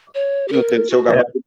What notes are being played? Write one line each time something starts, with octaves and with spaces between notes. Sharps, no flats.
C#5
G4
A#4
F#4